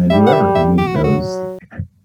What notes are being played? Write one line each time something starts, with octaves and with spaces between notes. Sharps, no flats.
G3 E5
F#5
E5
E5
G4
F#4
E4
F#3 F#4